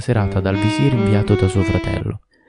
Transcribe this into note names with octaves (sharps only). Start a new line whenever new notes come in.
G2
D#4
G3
F#4
E4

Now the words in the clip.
serata dal visir inviato da suo fratello,